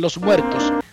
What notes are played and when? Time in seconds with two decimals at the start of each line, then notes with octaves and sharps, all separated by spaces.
0.23 A#3 D4
0.39 C4
0.51 D#4
0.56 D4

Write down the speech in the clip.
los muertos,